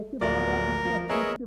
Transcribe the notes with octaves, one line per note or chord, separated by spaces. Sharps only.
D1 F3 A#4 D5
F3
B3 G#4 A#4 C#5 D#5 E5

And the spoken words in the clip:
er ikke bare det at vi skal sitte